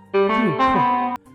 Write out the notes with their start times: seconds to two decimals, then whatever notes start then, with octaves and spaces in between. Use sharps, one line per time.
0.14 G3
0.29 A3
0.59 C4
0.75 B3